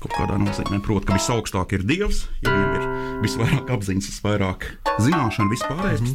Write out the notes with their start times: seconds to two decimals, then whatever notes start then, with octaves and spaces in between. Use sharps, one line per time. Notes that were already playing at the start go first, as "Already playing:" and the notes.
0.10 A#4 G#5
0.46 F#3 B3 C#4
0.66 C#6
1.10 G#3 A#3 E4
2.45 C3 B5 F6 F#6
4.86 D#3 B4 C#5 A5
5.12 D4 F#4 E5 G5
5.40 C6
5.61 D4 D#5
5.78 C#4 D5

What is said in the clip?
Kaut kādā nozīmē, proti, ka visaugstāk ir dievs, jo viņam ir visvairāk apziņas, visvairāk zināšanu, vispārējais, mm -hmm.